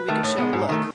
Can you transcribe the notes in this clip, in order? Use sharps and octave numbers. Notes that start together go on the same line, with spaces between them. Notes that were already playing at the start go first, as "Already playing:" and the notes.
Already playing: B4
D#3 A3
A2
G#3 B3
G#2
D#3 A3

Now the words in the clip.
we could show. Look,